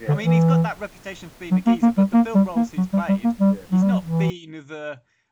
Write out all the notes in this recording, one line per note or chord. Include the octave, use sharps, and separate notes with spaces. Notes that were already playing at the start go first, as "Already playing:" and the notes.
D3
E3
F#3
A#3
A#3
G3
A#3
G3
A#3
F#3
G3
G3
A#3
G3
F#3
G3
F#3
E3